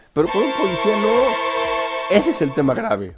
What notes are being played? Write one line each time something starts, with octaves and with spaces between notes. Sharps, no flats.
E4 A#4 C5 A5 C#6